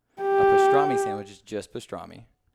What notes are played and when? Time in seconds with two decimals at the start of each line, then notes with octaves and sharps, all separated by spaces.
0.22 G4